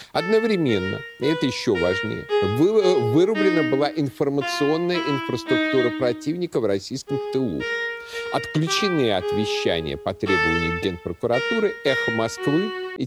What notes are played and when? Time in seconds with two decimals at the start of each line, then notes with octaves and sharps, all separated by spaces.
0.16 A4
0.68 A#4
1.22 B4
1.75 A#4
2.29 G#4
2.81 G#4
3.35 D#4
4.41 F4
4.94 E4
5.47 D#4
7.08 G#4
7.60 A#4
8.14 A#4
8.67 G4
9.20 G#4
10.26 A4
11.33 A#4
11.86 A#4
12.39 F#4